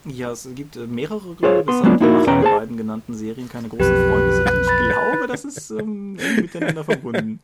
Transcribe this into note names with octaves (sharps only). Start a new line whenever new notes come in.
F4 G#4 C5 C#5 F5
B3 C6
F#3 G#3 A#3 B3 D4 F4
A#3 D#4 E4 F#4 G4 A#4
E2 B2 C#4 B4 G5 A#5
G#4 C5 A5
B1 F2 G4 B4
B5 A6